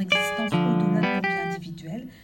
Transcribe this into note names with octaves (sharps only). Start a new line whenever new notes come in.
G#4 D5
D3 F3
G3 B3
G4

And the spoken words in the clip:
existence au-delà de leur vie individuelle,